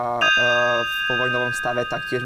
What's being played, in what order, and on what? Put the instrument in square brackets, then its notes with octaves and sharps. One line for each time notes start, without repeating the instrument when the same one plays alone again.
[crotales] D#6 G6 G#6 D#7 F7